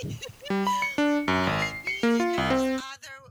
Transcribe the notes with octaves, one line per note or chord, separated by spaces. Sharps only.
G3
B5
C#7
D4
F#2
G#1
C7
C#7
A#3
F4
C2
C4